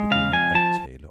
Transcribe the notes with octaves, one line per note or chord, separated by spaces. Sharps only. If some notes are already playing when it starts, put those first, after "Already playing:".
Already playing: G#3
C#3 F5
F2 G#5
F3 A5